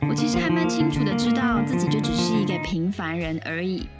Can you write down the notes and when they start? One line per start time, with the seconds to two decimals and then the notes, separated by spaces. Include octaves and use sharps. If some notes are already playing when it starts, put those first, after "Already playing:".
0.02 D3
0.18 A#3
0.34 F3
0.50 F3
0.64 A#3
0.80 D3
0.96 D3
1.11 A#3
1.27 A#3
1.42 A#3
1.56 D3
1.73 F3
1.87 D3
2.04 A#3
2.18 F3
2.34 D3
2.50 D#4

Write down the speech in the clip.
我其实还蛮清楚的知道自己就只是一个平凡人而已。